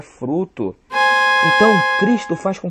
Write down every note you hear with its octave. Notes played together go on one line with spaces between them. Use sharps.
C5 G#5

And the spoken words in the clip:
fruto. Então, Cristo faz com